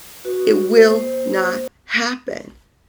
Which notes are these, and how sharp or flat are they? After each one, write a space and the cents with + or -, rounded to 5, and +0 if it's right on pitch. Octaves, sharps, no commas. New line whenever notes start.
F#4 +0 B4 +0
A#3 +40 C5 +0